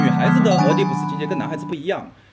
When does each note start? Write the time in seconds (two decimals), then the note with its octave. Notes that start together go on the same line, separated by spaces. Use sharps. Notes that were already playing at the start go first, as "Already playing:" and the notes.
Already playing: D3 F3 G#3 B3 F#5
0.24 D3 F3 G#3 B3
0.51 F#5
0.58 D#3 F#3 D4 G#5
0.70 B5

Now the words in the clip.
女孩子的俄狄浦斯情节跟男孩子不一样。